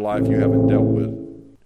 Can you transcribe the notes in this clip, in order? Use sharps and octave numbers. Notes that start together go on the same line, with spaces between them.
A1 A2 C#3 C4 E4